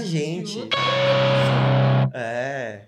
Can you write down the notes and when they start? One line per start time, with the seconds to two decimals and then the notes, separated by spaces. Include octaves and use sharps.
0.73 C2 C#5